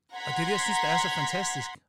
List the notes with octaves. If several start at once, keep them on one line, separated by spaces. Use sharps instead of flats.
F#5 A#5 C6 G#6 B6